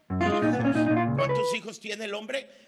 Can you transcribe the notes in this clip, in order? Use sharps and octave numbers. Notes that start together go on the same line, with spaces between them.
F#2
F4
G#3
F4
A#2 D#4
B3
A#2
C#4
A#2 D#4
D#4
A#2
F4
C#2
C#5
C#2
B4